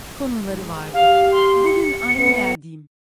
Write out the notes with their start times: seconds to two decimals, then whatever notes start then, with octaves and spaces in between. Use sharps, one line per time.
0.47 G#2
0.93 G4 F5
1.32 C6
1.66 C#7
2.15 A2 B3